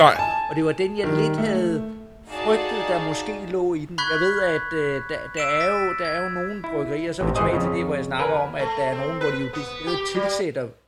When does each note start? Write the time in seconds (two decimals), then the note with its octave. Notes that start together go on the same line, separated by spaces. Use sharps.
0.15 G#5 A5
1.04 D#3 G3
1.38 A3
2.28 D#4 F#4 G#4 D5 F5 A5
3.98 B5 C#6 F#6 G#6 B6
5.37 E6 D7 E7
5.60 A6 B6
6.05 G#6
6.64 E4
7.21 A1 C3
7.36 G#1 E3 G#4 C5 D#5
7.52 F2 C#3
8.19 A#4 B4 G#5
8.59 A3
8.92 C4
9.21 B4
9.53 B3
9.87 G4
10.14 G3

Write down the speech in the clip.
Nej. Og det var den, jeg lidt havde frygtet, der måske lå i den. Jeg ved, at øh, der, der, er jo, der er jo nogle bryggerier, så er vi tilbage til det, hvor jeg snakker om, at der er nogen, hvor de jo decideret tilsætter